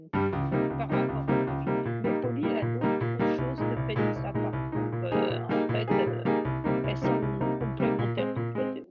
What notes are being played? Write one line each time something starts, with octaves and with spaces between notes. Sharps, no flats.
G2 G3
C#2
C3 G3 A#3 D#4
C#2
C3 G3 A#3 D#4
C#2
C3 G3 A#3 D#4
C#2
C3 G3 A#3 D#4
A#2
G3 A#3 D#4
A#2
G3 A#3 D#4
A#2
G3 A#3 D#4
A#2
G3 A#3 D#4
C2
A#2 G#3 D#4
C2
A#2 G#3 D#4
C2
A#2 G#3 D#4
C2
A#2 G#3 D#4
A#2
G3 A#3 D#4 G#4
A#2
G3 A#3 D#4 G#4
A#2
G3 A#3 D#4 G#4
A#2
G3 A#3 D#4 G#4
C2
C3 G3 A#3 D#4
C2
C3 G3 A#3 D#4
C2
C3 G3 A#3 D#4
C2
C3 G3 A#3 D#4
A#2
G#3 C4
A#2
G#3 C4